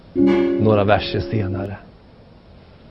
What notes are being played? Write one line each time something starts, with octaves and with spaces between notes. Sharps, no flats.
G3 C#4 F4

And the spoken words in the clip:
några verser senare.